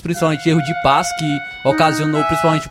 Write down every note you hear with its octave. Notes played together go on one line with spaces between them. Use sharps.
F5 F#5
D#4
E5 G#5